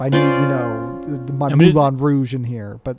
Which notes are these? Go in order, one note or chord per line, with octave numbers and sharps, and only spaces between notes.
C#4 F4 C5 D5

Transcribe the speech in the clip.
I need you know the, the, my I mean, it- Moulin Rouge in here, but